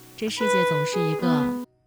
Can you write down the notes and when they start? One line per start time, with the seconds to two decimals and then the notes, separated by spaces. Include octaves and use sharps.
0.38 B4
0.93 G#4
1.21 B3